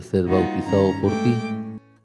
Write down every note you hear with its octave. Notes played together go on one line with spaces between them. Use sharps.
G3 A#3 B3 D#4 F4 F#4
G2 D#3 C#4 A#5
G#3 A3 G5 D6
A2